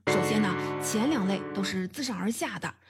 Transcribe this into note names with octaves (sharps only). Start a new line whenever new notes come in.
G#2 D3 D4 F#4 C7